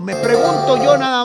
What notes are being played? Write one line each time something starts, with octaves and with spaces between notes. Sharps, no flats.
D2 C5
A#4
D3 F3 A4
G4
D2
D3 F3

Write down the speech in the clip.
me pregunto yo nada